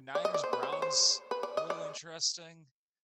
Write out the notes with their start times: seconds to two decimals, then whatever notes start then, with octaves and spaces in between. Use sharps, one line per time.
0.15 D5
0.25 D#5
0.34 D5
0.44 C5
0.53 B4
0.63 C5
0.72 C#5
0.82 C5
1.31 B4
1.43 D5
1.57 D#5
1.70 D5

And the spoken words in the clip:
Niners Browns, a little interesting.